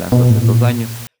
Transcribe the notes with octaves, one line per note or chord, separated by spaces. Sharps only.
B2
A2
A#2